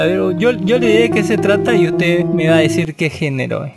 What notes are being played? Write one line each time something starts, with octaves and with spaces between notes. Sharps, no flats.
G#2 D#4
E3
E3
F4
G#2 E4
E3 F#4
G#2 G4
E3 F4
E3
E3
A2 E4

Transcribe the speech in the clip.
A ver, yo, yo le diré de qué se trata y usted me va a decir qué género es.